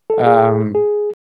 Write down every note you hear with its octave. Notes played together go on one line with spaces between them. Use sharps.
A4
G#4
G#4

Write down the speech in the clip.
Um,